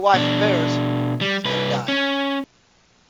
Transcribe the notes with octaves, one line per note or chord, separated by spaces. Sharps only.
B2 D4
G3
C2 B4
C#4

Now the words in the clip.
wife bears is going to die.